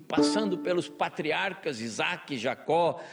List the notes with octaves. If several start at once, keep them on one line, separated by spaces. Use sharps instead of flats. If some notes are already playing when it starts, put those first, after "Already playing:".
D4 A4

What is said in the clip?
passando pelos patriarcas Isaac e Jacó,